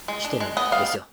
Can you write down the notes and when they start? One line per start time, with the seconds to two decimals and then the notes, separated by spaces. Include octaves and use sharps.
0.08 G#3
0.24 D4
0.40 G#3
0.57 B3 D#5
0.72 G3 F5